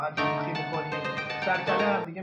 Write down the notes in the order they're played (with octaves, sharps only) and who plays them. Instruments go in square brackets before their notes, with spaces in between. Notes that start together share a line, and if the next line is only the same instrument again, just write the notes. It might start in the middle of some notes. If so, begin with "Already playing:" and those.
[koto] D3 A3 D#4 G5 A#5
F#5 A5
F#5 A5
C5 D#5
C5 D#5
D#5 G5
F#5 A5
G5 A#5
F#5 A5
A#2 A3 D#4 F#5 A5
G5 A#5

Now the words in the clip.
هم شوخی می‌کنیم سرکله هم دیگه